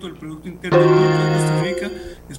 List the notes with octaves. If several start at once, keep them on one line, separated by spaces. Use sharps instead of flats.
D#3 F4 F#4 C5